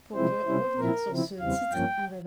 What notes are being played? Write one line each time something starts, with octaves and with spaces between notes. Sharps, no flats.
C3 F3 G#3 C4 E4 C5
C3 G3 C#4 E4
A#2 F3 C4 E4 A#4
C#3 F3 C4 E4
E2 C#3 E3 G3 C4 F5
G2 F3 A#3 C#4 G5